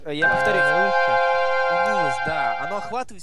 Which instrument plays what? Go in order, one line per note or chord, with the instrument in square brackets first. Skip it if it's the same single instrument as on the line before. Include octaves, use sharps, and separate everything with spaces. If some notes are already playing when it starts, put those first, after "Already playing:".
[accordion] C5 [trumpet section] F5 G5 [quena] G#5 [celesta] G6